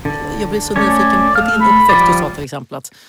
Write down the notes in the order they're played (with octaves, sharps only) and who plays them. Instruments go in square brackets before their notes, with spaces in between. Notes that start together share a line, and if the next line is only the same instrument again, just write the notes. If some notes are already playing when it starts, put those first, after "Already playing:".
[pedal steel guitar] D3
[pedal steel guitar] A3 C#4 C#5 [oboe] D5
[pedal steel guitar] A3 F6 [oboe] F5
[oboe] B5
[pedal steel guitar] F3 G3 D5